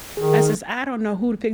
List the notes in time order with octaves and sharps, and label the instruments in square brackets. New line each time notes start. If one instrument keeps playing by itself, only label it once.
[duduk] D#3 [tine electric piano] G#4